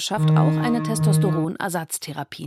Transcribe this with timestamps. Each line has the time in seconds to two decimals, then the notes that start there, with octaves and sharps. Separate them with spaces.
0.18 D#3
0.99 D#3